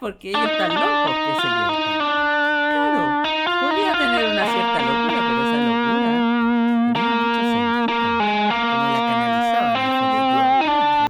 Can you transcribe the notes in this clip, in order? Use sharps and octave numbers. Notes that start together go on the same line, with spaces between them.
D4
D#4
D#4
D4
D#4
F4
D#4
D4
D#4
F4
D#4
F4
D#4
G#3
A#3
A#3
A#3
A#3
A#3
G#3
A#3
C4
D#4
D4